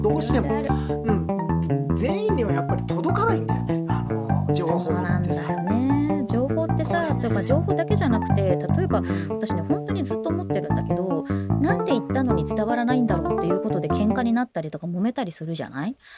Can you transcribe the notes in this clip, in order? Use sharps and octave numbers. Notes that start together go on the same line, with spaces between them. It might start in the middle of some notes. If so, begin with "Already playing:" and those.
Already playing: D2
D3
D2
A3
D2 G5
D3
E2 G5
G3
A#5
E2 A5
C#3
E2
G3
E2 A5
C#3
F5
A#1 G5
E3
A#1 F5
A2
A#1 A5
E3
A#1 A5
A2
G1 G5
D3
F3 A#5
G2
G1
D3
F3 A5
G5
G2 A5
A#1 A5
G3
A#1
A2
A#1 G5
G3
A#1
A2
G1 F5
D3
G1
F2 A#5
A5
G1 G5
D3
G1
F2
G2
A3
G2 A5
D3
G2
A3
G2
D3
A1 A5
F3
C#4
G2
A1
F3 G4
A4
C#4 A#4
G2
D2 A4
A3
D4
D3
D2 E4
A3 F4
G4
D4 A4
D3
F2 F4
G3